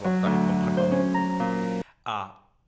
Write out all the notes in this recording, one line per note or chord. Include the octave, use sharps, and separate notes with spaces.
F#3
D2
C5
C#4
A#5
A#2